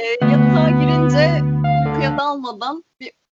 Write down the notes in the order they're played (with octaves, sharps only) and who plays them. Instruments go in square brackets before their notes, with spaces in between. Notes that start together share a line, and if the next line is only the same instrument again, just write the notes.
[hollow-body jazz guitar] D2 [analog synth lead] B3
[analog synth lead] F5
D3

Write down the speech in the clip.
yatağa girince uykuya dalmadan bir